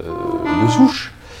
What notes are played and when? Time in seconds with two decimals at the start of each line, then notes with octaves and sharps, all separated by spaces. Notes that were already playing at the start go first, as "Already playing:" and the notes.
0.09 F4
0.27 E4
0.39 E4
0.46 D4 D#4